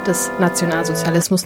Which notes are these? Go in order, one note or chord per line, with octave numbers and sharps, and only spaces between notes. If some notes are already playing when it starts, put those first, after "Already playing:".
Already playing: C3 E3 G3 B3 F4
A2 E3 B3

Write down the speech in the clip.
des Nationalsozialismus